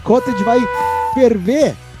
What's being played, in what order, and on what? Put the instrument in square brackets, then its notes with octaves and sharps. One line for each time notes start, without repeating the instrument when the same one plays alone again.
[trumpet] B4
[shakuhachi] A5